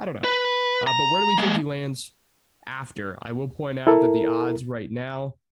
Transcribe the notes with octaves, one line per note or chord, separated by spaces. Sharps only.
B4
A#5
G#3 A#3
E4 A4 A#4